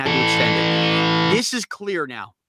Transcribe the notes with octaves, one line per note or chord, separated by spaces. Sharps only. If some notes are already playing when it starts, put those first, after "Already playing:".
E3 A4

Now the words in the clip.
had to extend it. This is clear now.